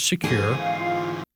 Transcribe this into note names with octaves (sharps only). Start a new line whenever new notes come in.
G#2 E3 G#4
F5
F4